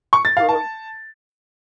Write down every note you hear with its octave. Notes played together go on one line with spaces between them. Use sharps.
C#6
A6
F5
A5